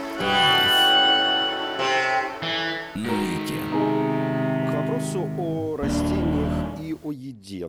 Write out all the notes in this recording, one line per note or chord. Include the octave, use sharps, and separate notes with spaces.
B2 G3 F#5
C3
E3
G#2 D#3 F#4 A#4
C3 B3 D#4 G#4
D#1 A#2 D4